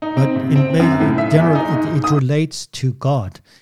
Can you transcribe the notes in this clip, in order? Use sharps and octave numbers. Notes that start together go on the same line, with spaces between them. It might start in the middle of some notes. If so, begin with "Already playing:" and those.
D#4
C4
C3
C4
F#2
A2
E5
E2
D#4
G#2
D#6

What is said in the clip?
But in general, it, it relates to God.